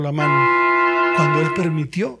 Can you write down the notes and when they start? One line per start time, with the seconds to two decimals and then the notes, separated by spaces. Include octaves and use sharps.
0.18 E3 F4 E5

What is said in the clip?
la mano cuando Él permitió